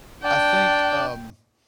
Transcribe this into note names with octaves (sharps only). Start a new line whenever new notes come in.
D4 D5 G5 A5